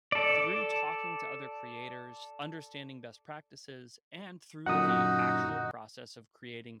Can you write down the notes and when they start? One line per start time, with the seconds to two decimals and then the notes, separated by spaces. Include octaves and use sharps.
0.12 A4 D5
4.66 F#2 A#2 D3 D#4 F#4 F#5 D#6